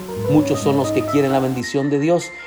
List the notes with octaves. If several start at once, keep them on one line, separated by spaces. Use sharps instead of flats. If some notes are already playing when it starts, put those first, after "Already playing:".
Already playing: F#3
A#4
G#2
B4
C#4 C#5
D#5
G#2
C#5
D#4 D#5
D#5
D#4 E5
D#4 F#5